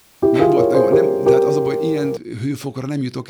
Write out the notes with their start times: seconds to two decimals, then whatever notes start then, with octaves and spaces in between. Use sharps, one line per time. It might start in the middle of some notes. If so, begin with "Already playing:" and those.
0.22 E4 G4
0.40 F4 G#4
0.57 A#4 C#5
0.74 G#4 C5
0.92 G4 A#4
1.26 G4 A#4